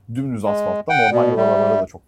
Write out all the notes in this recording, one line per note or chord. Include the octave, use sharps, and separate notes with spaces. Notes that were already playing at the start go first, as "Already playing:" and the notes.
G#3
F#5 G5
B2 D5
G3 E5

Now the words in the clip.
dümdüz asfaltta normal yol arabaları da çok